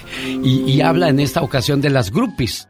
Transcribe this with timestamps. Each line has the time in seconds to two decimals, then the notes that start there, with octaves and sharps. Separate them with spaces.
0.17 C3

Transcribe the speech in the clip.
y, y habla en esta ocasión de las groupies.